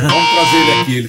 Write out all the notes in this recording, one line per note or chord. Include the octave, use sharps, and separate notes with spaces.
F3 A#4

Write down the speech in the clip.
Vamos trazer ele aqui. Ele